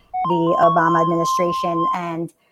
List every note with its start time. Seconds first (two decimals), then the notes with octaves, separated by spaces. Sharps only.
0.13 F#5
0.25 C6
0.30 A#5
0.47 C6
0.64 C#6
0.80 C6